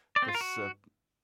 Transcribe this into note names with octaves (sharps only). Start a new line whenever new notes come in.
D5
C4
F4
A#4
F#4